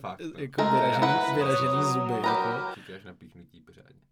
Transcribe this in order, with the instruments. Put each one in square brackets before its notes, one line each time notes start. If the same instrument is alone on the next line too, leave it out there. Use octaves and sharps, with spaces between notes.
[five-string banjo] G#3 A3 A#4 [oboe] A#5
[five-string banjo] E4 F#5 [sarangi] B4
[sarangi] C#5 [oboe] D#6
[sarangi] F#3
[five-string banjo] G4 B4 A#5 [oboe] A#4